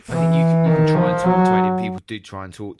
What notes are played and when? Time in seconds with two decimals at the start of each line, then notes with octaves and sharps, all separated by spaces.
0.09 E3
0.66 D#3
0.95 F3
1.24 F#3